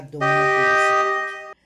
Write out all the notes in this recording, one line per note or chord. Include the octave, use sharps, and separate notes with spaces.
G4 D#5